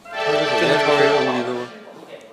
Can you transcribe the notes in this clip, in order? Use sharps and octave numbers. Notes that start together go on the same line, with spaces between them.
A4 D5 E5 G5 A5